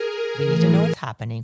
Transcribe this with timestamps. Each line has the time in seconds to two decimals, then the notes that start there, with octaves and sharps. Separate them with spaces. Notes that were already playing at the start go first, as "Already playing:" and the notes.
Already playing: G#4 A#4
0.41 A2 E3